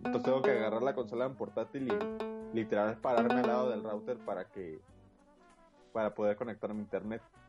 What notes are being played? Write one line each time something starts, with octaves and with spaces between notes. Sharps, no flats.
B3
B3
G#3
G#3
A3
A3
A#3
B3
A3